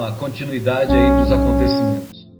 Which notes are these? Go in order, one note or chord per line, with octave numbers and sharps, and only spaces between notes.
B1 C#4
C#4